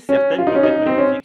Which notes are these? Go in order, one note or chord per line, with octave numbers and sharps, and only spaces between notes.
C#4
F4
D#4
C#4
D#4
C4
C#4